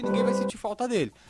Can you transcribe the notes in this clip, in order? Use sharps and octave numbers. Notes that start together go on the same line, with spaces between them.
G3 C4 G4 B4
C5
B4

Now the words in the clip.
e ninguém vai sentir falta dele.